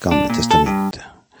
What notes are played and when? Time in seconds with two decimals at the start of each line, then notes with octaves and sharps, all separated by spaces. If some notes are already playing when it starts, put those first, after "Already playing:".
0.11 D4
0.30 A#2
0.51 A4
0.66 G2